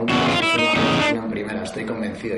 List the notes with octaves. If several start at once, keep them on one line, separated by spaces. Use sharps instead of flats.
E2 C#3 E3 F#4
F4
E4
D#4
E2 C#3 D#4
D4